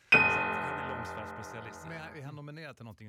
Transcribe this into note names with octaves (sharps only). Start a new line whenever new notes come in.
F1 D#7